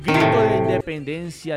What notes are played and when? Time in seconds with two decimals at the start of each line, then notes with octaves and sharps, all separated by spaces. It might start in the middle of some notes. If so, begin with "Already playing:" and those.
0.08 D#3
0.14 C3
0.20 A2